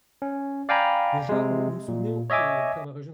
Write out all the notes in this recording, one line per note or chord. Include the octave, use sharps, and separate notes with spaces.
C#4
D5 F5 G5 G#5 A#5 B5
C3 G#3
A#2
C#5 D#5 E5 G#5 D6